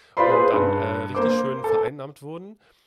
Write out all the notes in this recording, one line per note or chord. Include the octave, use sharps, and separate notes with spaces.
F4 B4 C5 D5 B5 C6
G#4 B4 C5
G2
A#3 C5 D6
A4